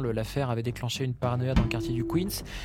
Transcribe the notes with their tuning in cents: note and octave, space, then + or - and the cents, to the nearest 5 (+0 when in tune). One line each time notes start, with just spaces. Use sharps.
E4 +25